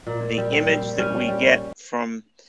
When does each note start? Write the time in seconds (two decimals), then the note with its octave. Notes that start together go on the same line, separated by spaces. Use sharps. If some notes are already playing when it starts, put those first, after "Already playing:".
0.07 A#2
0.37 G3
0.52 C4
0.68 G3
0.98 G3 C#4
1.28 G3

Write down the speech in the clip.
the image that we get from